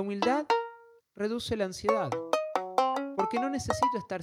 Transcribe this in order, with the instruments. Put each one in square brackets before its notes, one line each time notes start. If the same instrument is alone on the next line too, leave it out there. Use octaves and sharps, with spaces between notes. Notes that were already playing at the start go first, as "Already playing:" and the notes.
[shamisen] E4
A#4
C#5
E3
D#5
F#3
C4
C#4
A4
F#4
D#5
B5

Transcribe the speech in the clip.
humildad reduce la ansiedad, porque no necesito estar